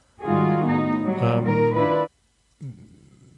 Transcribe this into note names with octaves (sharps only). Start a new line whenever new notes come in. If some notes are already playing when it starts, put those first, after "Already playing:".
G#2 D#3 G3 F4 F#4 G#4
A2 B3 D#4
F#3 G3
D#3 A#4
D4 E4 F4 B4